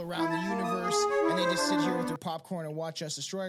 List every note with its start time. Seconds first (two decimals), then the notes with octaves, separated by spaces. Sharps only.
0.18 E4
0.30 A5
0.49 A#3
0.64 D#6
0.82 G#4
1.10 C#5
1.22 E4
1.40 C5
1.57 D4
1.83 B3
1.96 B3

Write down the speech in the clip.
around the universe, and they just sit here with their popcorn and watch us destroy